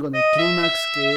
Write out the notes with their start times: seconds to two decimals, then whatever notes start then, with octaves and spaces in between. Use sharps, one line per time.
0.14 D#5
0.38 E5
0.62 E5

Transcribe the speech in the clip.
con el clímax, que